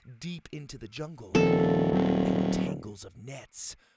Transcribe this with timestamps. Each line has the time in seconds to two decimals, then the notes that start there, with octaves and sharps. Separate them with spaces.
1.35 D#1 D#3 F3 C4 A4
1.93 F#3 C4